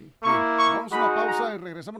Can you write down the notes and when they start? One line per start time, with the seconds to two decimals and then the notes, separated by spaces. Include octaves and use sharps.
0.22 A#3 E4 C#6
0.57 C#6
0.91 G#3 D#4 F#4 B5
1.25 A#5